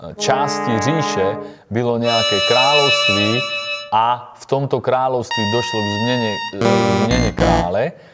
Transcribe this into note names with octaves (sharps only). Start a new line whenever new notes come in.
D3 G#3
D5 E6
A#5
A#2 G3
A#1 C7
A#1 E3